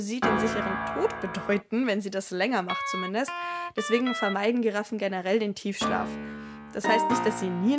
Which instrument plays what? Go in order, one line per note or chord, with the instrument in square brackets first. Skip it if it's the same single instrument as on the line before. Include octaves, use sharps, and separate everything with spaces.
[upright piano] A1 D2
[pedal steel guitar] C#5
F4
D5
E5
[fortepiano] D2 D#5 D6
[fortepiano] G3 D#4 [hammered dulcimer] A#5
[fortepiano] A#1 F3 D#6